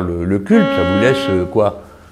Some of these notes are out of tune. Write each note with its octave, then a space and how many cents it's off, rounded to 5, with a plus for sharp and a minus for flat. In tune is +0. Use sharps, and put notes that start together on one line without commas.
C#4 -15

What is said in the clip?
le, culte, ça vous laisse quoi